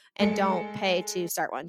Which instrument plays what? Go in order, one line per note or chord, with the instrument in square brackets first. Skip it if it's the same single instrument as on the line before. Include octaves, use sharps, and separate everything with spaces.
[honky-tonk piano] G#3 A4 C#7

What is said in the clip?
and don't pay to start one.